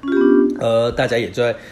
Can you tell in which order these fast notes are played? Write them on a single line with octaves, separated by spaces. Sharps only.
C#4 F4 G4 B3 D4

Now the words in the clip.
而大家也在